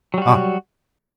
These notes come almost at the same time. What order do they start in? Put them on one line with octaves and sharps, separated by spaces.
F#3 G3 F#4